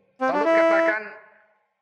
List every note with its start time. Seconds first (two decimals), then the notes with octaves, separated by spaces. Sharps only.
0.21 C4
0.33 D4
0.45 E4